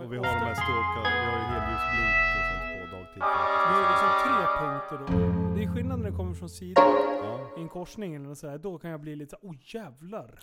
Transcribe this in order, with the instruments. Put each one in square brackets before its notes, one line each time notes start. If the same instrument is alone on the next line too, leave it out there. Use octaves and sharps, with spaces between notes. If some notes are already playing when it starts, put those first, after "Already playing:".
[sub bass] F2 [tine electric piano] F5 A#5
[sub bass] F2 [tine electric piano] G#4 C6
[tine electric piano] B3 G#4 G#6
[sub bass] B1 [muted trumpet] E5
[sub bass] F1
[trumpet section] G3 C#4 G#4 D#5 D6
[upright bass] F2 G#2
[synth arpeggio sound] D4 G#4 C5 C#5 F5 A#5